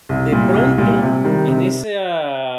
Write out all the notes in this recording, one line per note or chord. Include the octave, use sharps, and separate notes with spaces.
C2
A#2 G3
C2
A#2 G3
C3
D#3 G3
C3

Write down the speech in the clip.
de pronto, en ese